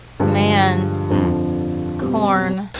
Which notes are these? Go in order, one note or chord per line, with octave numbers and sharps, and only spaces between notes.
G2 D3 F3 G#3
F2 D3 F3
B2 G3 C4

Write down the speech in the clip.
Man. Hmm. Corn.